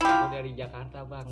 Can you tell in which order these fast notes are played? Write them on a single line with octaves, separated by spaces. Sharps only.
E4 G4 F4